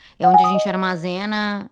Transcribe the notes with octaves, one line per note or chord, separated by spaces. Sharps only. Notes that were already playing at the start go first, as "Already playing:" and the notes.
F#5
G#5
D#6
D#5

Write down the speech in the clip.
é onde a gente armazena